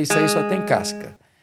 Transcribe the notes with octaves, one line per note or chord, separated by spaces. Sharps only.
G#3